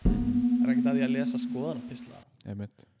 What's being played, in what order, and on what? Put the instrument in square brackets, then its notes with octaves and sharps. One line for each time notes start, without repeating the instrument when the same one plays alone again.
[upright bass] A#3 B3